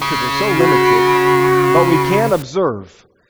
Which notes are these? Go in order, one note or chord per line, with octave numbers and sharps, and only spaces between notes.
C#3
F#4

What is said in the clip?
because we're so limited. But we can observe.